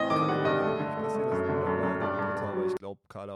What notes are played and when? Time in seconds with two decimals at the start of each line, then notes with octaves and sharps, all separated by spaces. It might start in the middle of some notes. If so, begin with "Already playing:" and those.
Already playing: A1 C4 D#5
0.10 D#3 D6
0.28 G3 F#5
0.45 G2 D#5
0.63 A3
0.80 D3
0.97 A3
1.14 A3
1.31 F#2
1.49 D3
1.67 F#2
1.83 F#2
2.01 G2 D5
2.19 G2
2.36 G2
2.53 F#3